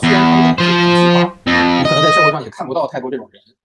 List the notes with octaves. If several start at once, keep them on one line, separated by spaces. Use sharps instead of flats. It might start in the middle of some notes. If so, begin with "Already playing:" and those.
E2
F3 C5
F2
D#5